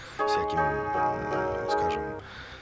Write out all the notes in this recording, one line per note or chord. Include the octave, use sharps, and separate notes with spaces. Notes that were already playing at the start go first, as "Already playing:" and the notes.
G#3 D#4 G#4 C#5
G#3 D#4 G#4 C#5
F#3 A#3 D#4 A#4
F#3 A#3 D#4 A#4
G#3 D#4 G#4